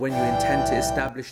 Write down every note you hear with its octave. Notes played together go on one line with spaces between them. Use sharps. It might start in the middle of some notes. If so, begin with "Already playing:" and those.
B1 A2 C3 E3 D5 G5